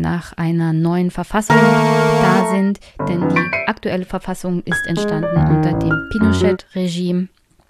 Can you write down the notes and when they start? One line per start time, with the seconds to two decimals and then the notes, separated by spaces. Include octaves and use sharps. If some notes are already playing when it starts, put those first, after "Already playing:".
1.50 D#3 A3 A#3 A#4 C#6
2.99 G1
3.21 F#2 D#3 B3
3.36 C#6 G6 A6 B6 D7
3.53 E5 C7 C#7 D#7
4.72 G#6
4.97 G#3
5.23 D5
5.36 D#2
5.50 D#3
5.72 A1
5.91 F6
6.21 F#2
6.41 F#3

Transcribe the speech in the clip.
nach einer neuen Verfassung da sind, denn die aktuelle Verfassung ist entstanden unter dem Pinochet-Regime,